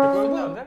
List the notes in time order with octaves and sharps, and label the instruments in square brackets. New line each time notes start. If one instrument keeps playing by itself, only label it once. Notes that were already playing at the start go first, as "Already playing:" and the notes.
Already playing: [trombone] C#4